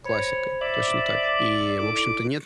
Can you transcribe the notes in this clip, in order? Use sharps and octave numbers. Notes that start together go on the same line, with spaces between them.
C5 C#5 B5
D5 E5
D#4 E4 A4 D6